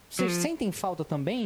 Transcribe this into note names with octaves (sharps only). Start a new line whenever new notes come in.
F#3
F3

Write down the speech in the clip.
Vocês sentem falta também?